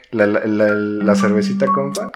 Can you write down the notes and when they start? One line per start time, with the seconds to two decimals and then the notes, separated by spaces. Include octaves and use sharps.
0.20 G#6
0.69 F6
1.01 G3
1.20 D6
1.67 C#6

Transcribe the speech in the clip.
¿La, la, la- la cervecita, compa?